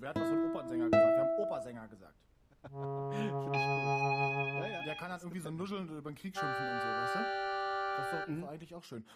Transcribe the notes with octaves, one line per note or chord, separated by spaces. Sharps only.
E4
E5
C#3
G#5
G4 D5 G5 F6 F#6